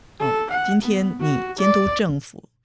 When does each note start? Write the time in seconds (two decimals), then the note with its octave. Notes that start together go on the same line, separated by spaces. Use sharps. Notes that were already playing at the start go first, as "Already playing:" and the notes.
0.19 A4
0.50 F#5
0.82 B3
1.20 F#4
1.58 D5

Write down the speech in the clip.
哦，今天你监督政府，